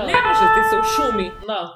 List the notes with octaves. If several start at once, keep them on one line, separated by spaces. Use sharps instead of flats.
B4
A4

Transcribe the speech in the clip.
a ne može ti se u šumi Da.